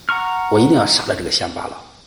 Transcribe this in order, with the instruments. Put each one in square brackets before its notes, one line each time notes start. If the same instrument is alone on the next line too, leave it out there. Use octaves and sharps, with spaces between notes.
[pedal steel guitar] F#5 A#5 C#6 F6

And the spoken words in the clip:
我一定要杀了这个乡巴佬。”